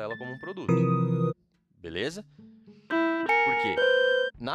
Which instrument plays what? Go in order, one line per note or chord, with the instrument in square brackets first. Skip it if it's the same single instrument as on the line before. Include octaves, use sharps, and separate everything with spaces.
[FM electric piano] A6
C3 E3 F3 A#4 B4 D#6
[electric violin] E4 [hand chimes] G6
[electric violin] A#4 [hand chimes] G#5 C#7
[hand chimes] B4 C5 [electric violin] G6